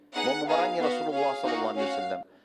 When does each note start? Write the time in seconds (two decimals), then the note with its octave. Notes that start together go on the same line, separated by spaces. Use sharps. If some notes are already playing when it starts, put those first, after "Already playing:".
0.14 B3 D#4 G#4 F#5
0.47 B3 D#4 G#4 F5
0.79 B3 F#4 F5
1.11 C#4 G#4 F5
1.43 A#3 D#4 F#4
1.76 C#4 F#4 F5